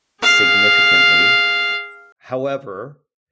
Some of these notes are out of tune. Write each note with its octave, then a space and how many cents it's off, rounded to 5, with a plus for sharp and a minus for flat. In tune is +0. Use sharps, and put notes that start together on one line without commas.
G#4 -25 F5 +0